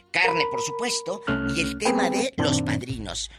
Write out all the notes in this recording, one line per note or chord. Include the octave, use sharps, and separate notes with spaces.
A#4 B5
C2 A3 C#4 F6 F#6
G3 B3 C4 G#4 B4 G5
F#2 A#2 D#3 C4 D4